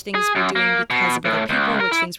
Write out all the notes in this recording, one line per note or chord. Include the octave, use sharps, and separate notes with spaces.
G#4
F#2
A#3
B2
A2
C#2
A#4
E4